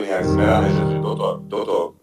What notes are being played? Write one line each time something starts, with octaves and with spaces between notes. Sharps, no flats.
F2 C3 D#3 G3
D#3 G3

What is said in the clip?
to nejak zmerané, že, že toto, toto